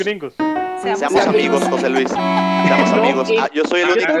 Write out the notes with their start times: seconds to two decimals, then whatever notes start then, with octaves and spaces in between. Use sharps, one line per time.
0.40 D#4
0.56 F#4
0.83 G3
1.28 F#3 F4
2.17 F#3 C#4 E4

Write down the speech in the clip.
gringos. Seamos Seamos amigos. José Luis. Seamos No, amigos. Ah, yo soy el único.